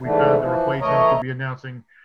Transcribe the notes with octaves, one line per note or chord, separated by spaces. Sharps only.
G#2 D3 E3 A3
E3 F3
E3 A3 A#4 C#5 D#5 A#5